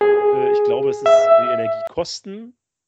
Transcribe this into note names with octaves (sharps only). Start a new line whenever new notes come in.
G#4
E5